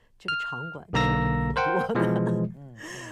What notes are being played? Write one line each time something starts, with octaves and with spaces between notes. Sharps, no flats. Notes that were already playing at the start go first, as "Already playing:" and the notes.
F6
B1 D3 A#3 A#5 E6 A#6
A#4 C5 F#5 G5
B2 E3 F3 G#3